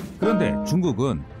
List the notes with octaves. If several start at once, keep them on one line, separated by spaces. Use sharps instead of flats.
G#3 D#4 A#4 D#5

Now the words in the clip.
그런데 중국은